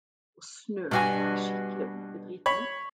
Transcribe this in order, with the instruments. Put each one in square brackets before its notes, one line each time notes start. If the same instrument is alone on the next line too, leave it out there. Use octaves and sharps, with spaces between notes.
[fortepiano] G2 F#4 G#5 [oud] B2 G3 D4
[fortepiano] C#5 B5